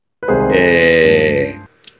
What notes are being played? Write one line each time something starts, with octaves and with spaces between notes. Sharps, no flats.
B4
C2 C3 D#3 G#3 G#4 C5
G2 F3 G#3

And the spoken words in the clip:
Eh,